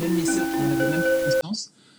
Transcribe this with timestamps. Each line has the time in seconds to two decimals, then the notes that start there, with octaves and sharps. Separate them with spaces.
0.02 E4
0.28 C#4
0.54 E4
0.80 C5
1.05 C5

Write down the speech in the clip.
même mes sœurs n'en avaient même pas conscience,